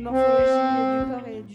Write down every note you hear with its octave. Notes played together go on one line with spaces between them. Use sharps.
C4